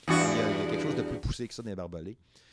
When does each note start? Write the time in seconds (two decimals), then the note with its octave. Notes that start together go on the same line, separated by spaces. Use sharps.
0.08 E2 G2 F#4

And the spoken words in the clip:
Mais il y a, quelque chose de plus poussé que ça d'un barbelé.